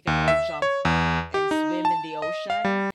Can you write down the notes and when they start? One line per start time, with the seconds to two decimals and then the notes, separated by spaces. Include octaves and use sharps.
0.07 D#2
0.28 E5
0.62 C#5
0.85 E2
1.34 G4
1.51 D#4
1.85 A5
2.22 D#5
2.50 F5
2.65 G3